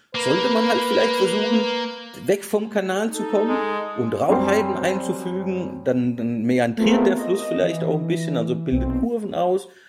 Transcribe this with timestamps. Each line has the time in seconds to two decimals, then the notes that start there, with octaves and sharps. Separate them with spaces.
0.15 A#3 B4
3.10 D#4 A4
3.49 G#3
4.29 F#2 G3 C4 C6
6.77 A3 B3 C4 F4 G#4 A#4
7.18 D#5 A#6
7.61 E3
8.71 B1 C4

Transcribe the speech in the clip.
sollte man halt vielleicht versuchen, weg vom Kanal zu kommen und Rauheiten einzufügen. Dann, dann meandriert der Fluss vielleicht auch ein bisschen, also bildet Kurven aus.